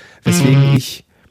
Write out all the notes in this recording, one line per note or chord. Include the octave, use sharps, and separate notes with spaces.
F3
C#3
C#3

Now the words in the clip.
weswegen ich